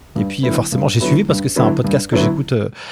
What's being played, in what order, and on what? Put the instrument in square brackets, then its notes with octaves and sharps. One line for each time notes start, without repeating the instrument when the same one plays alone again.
[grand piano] G2
D3 F#3 B3 E4
G2
D3 F#3 B3 E4
G2
D3 F#3 B3 E4
G2
D3 F#3 B3 E4